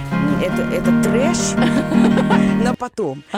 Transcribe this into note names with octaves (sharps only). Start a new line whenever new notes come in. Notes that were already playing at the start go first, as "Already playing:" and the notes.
Already playing: C#3
F3 G#3 C#4 F4
G2
D#3 A#3 F4
G2
D#3 A#3 F4
G2
D#3 A#3 F4
G2
D#3 A#3 F4
D#3
G3 A#3 C#4
D#3
G3 A#3 C#4
D#3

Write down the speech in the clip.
это, это трэш на потом.